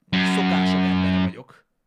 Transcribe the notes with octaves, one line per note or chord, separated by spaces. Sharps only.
F#2